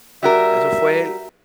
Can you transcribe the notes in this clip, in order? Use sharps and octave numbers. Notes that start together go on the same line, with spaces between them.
G3 F#4 A#4 E5